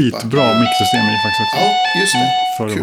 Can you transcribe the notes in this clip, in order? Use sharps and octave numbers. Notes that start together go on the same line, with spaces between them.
E5
F#5
A5
F#5
A5
F#5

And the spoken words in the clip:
skitbra micksystem i faktiskt också. Ja, just det. För att Kul.